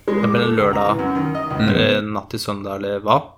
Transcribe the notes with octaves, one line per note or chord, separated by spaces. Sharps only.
G#3
D6
A4
C#2
A#5
E3
F#2
D#3
D#5
C#2
B3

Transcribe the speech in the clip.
Eksempel en lørdag eller natt til søndag eller hva.